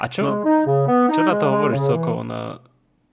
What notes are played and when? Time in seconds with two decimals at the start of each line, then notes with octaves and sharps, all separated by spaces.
0.23 G#3
0.45 D#4
0.66 C#3
0.88 B3
1.09 D#4
1.31 G#3
1.51 G#3
1.73 C#3
1.93 E3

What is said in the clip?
A čo, no. čo na to hovoríš celkovo na,